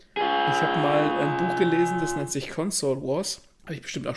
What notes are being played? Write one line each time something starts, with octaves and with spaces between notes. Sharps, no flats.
F4 G#4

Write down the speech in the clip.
Ich habe mal ein Buch gelesen, das nennt sich Console Wars habe ich bestimmt auch